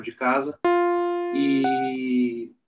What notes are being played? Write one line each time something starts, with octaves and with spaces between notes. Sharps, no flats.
F4
F#5